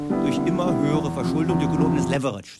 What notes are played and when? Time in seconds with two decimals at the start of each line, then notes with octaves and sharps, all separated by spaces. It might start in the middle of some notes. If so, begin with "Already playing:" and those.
Already playing: D3
0.10 G3 B3 E4
0.37 D3
0.66 G3 B3 E4
0.93 E2
1.21 C3 F3
1.49 E2
1.77 C3 F3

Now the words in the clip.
durch immer höhere Verschuldung. Die Ökonomen ist Leverage.